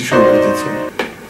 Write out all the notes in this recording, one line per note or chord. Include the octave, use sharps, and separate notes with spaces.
D#4 F#4 C5 D5